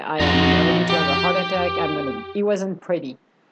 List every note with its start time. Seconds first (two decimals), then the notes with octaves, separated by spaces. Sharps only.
0.20 F2 D#4 F#4
0.89 G4